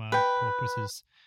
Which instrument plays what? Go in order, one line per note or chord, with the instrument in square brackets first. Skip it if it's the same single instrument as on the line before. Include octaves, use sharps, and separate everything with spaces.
[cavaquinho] B4 G5